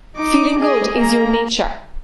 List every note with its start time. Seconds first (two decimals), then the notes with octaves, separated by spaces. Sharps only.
0.16 D#4 D6
0.59 G#4 D#5
0.97 A#3 A#5